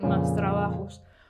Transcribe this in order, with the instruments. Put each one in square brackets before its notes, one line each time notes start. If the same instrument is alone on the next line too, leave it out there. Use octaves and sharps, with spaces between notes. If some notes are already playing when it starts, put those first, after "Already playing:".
[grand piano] F2 A#2 C#3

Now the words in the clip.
más trabajos.